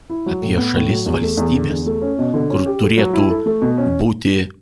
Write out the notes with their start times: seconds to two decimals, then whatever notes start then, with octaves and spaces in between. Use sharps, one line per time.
0.10 E4
0.26 F#3
0.42 A2
0.57 B3
0.74 A2
0.90 F#3
1.06 E2
1.22 A3
1.37 E2
1.54 D3
1.69 E2
1.86 A3
2.02 C#4
2.18 B2
2.34 D3
2.50 C#4
2.66 G4
2.82 A3
2.98 F#3
3.13 E4
3.29 A4
3.46 A3
3.62 B2
3.78 C#4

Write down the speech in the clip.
apie šalis, valstybės, kur turėtų būti